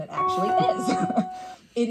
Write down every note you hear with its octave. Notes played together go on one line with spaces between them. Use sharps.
F#4 C#6
F#5